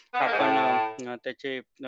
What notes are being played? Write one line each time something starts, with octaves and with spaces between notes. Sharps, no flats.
B3
D3
A#3
G#2
A2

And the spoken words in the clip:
आपण त्याचे